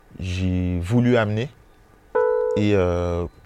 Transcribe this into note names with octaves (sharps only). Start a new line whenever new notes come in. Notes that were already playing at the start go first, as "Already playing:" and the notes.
A4 B4